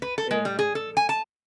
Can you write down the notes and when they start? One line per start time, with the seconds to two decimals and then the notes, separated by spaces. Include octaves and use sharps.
0.02 B4
0.18 A4
0.31 G#3
0.45 G3
0.59 G#4
0.75 A4
0.97 G#5
1.09 A5